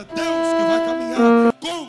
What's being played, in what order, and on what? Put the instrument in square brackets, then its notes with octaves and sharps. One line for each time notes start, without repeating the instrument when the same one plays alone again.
[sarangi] E4
[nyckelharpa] A#3